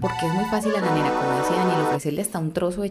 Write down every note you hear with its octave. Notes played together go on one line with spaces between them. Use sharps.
F#5 A5 B5
G#3 C#5 D5
G3 B3 D#4 F#4 A4 B4